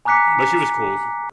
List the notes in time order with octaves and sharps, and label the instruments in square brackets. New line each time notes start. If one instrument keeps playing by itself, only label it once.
[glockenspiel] G#5 A#5 D6 F#6 B6 C#7